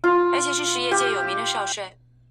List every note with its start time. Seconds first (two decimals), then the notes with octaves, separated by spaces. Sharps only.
0.04 F4
0.91 G4